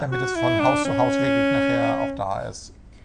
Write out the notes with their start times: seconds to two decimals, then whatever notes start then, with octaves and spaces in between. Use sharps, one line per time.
0.12 F#4
0.35 E4
0.61 D4
0.85 C#4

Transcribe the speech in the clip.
damit es von Haus zu Haus wirklich nachher auch da ist.